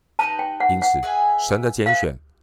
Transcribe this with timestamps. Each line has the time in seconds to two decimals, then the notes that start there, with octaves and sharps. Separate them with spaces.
0.19 D#4 G4 B4 A5
0.39 G5
0.60 F#5
0.82 F#5
1.03 G#4 B4 E5 G#5
1.86 G#4 B4 E5 F5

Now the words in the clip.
因此神的拣选